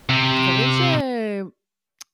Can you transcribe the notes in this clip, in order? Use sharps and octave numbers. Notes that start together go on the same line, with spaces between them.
C3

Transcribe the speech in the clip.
דברים שזה